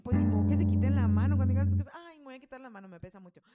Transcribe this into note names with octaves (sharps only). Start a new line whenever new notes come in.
F#2 G#3 C4 D4